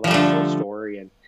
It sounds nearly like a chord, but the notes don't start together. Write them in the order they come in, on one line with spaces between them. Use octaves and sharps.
F3 G3 A3 D3